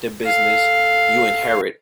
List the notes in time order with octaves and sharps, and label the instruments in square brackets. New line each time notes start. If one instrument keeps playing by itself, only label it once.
[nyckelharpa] A4 F5